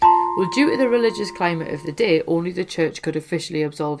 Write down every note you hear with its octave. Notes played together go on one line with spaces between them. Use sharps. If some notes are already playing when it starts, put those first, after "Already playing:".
F4 A5 A#5 C6